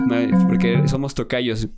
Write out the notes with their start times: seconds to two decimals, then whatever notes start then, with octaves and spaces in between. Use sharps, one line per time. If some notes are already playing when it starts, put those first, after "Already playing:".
Already playing: C4
0.32 F#3
0.75 D3